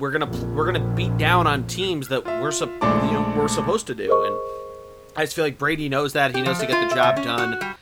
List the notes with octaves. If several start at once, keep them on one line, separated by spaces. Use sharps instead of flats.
A#1 F2
F4 E5
A#1 G#3 A3 D4 A5 D6
G#4 A#4 C5 D#5 C#6
G4
F3
A3
F4
E5
C3
C#4
F#4
G3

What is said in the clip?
We're gonna we're gonna beat down on teams that we're you know we're supposed to do, and I just feel like Brady knows that he knows to get the job done,